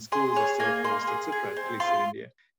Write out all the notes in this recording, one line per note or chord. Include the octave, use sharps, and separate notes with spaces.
G#4 C6
G#4 C#5
A#3 G#5
A#3 C6
G#4
G#4
C4
F4 C6